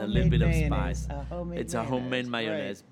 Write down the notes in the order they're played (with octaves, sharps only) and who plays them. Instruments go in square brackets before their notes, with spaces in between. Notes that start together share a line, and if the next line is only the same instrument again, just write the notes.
[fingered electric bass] B1 D#3 E3 A#3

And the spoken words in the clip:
a little bit of spice. a it's a homemade mayonnaise, right.